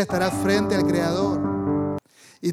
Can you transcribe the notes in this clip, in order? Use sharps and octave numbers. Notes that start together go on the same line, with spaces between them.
A1
G2
G3
D3
A1
G2
G3
D3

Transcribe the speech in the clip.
estarás frente al Creador y